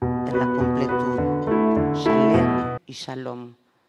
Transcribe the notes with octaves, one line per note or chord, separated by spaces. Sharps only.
B2
B3 F#4 B4
B2
B3 F#4 B4
D3
A3 E4
D3
A3 E4
B2